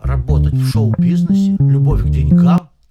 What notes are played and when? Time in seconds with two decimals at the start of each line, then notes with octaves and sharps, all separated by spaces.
0.04 C2
0.29 D2
0.52 C3
0.74 A2
0.98 F3
1.29 G3
1.60 C#3
1.90 G1
2.04 D2
2.31 F3